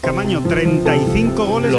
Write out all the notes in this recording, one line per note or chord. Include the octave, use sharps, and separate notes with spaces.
C3 C5
C3
F3
F3
C3 A4
F3
C3
C3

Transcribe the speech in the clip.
Camaño. 35 goles ¿Lo